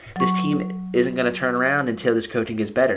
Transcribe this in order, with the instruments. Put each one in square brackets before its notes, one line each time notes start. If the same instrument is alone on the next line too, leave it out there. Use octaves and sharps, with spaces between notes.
[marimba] F#3 C#6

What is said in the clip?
this team isn't going to turn around until this coaching gets better.